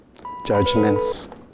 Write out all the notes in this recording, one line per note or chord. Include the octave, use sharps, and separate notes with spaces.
B5
B5
B4
A4
B4
B5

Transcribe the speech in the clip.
judgments,